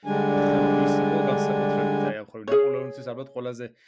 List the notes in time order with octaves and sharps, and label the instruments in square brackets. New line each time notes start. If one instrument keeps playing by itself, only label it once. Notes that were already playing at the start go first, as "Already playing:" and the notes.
[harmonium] D3 G3 G#3 D4 G#5
[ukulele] G#4 C#5